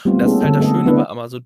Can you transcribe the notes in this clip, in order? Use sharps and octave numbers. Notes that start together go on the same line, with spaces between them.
G3 A3 B3 C4 F4
A#3 B3 C#4 D#4 G#4 A4
D3 A4
A3 B3 A4 D#5
A#3 B3 D4 E4 B4